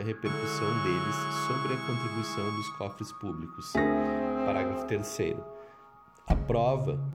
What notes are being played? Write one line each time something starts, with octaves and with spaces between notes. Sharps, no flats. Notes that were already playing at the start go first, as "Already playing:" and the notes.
D3 F#3 G#3 E4 C#6
D2 C4 G#4 A#4 E5 G#5 A#6
C#3